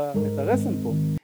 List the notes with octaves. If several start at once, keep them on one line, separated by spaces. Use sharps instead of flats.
G#2 A#4
G#1
D#3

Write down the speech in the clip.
את הרסן פה,